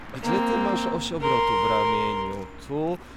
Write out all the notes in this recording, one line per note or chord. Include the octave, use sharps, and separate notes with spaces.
A#3 C4
A#4 C6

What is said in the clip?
Gdzie ty masz oś obrotu w ramieniu? Tu